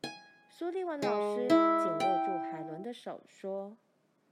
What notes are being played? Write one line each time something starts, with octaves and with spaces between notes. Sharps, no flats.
G#5
G#3
E4
G5